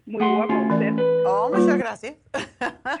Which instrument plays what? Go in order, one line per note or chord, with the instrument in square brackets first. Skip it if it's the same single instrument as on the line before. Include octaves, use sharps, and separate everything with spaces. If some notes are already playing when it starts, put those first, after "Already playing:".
[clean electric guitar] A3 F#5 C6 [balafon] G#4
[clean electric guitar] A3 C#4 F4 [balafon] F#4
[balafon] E3 D5
[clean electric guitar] B4
[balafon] G3 A#3 F4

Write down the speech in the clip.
Muy guapa usted. Oh, muchas gracias.